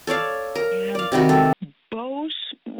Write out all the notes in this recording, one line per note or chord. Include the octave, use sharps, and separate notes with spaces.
A4 C#5 D5 F5
A#4
D5 F5
C3 D#3 G3 F#4
A4